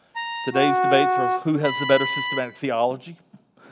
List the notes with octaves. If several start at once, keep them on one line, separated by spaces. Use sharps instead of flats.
A#5
F#4
B5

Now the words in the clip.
Today's debates are who has the better systematic theology,